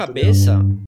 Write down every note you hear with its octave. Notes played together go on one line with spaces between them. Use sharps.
G2